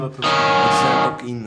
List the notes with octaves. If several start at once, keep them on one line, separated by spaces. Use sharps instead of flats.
D#3 C#4